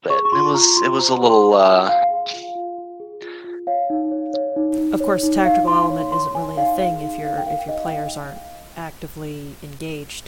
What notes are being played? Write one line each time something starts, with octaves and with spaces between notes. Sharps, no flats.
G#4 C#6
C#6
F4 C6
F4 A#5
F4 C6
C5 A#5
G#4
C6
G#4
G5
F4
G#4 F5
G#4
F4
F4
F4
G#4
F4
F4
C#5 F5
D#4
C#5
C#5
D#4
D#4
C#5
D#4
D#4 F5
D#4 C6
C#5
C#5 C6
C#5 G#5
D#4 F5
G#4 F5
D#4
A#4 F5
G5
A#4 F5
D#4 D#5
G5
D#4 F5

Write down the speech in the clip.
bit. And it was it was a little uh Of course, tactical element isn't really a thing if your if your players aren't actively engaged